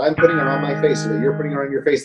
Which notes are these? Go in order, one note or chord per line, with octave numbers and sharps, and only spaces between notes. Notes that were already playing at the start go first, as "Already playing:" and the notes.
D#3 G#3 D#6 F#6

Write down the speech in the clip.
I'm putting around my face or that you're putting around your face